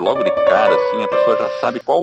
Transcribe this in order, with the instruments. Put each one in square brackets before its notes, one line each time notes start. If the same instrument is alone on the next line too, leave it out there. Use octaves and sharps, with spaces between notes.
[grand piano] C#5
D5
C#5
D5
C#5
D5
B4 C#5
C5 D5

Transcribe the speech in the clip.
logo de cara, assim, a pessoa já sabe qual